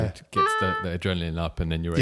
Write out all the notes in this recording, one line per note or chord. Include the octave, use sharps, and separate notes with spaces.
G4
A4